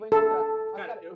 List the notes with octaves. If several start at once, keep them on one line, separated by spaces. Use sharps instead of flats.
A4